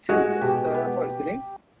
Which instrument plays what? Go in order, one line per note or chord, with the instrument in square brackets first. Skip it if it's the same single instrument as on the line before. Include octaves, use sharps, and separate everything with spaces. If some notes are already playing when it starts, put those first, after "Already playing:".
[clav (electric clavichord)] G#3 [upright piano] F#4
[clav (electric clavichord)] B2 [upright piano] G4
[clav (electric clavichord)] B3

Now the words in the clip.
kuleste forestilling.